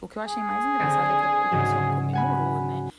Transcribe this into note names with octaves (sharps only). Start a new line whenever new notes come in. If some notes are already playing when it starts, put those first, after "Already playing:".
G#4
D3 C4
G#2 C#3 F#3
F#5 G#5 B5